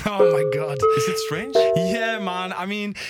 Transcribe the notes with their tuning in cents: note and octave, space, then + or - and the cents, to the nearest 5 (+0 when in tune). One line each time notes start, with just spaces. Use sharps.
G#4 +0 C5 -10 D6 +25
A4 +0 D#6 +40
G4 -35 A#4 +10 E5 +10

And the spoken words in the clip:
Oh my God. Is it strange? Yeah, man. I mean,